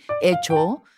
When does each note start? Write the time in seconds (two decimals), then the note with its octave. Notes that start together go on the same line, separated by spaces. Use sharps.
0.09 D5
0.32 F5
0.50 G5
0.56 A5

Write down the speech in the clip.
hecho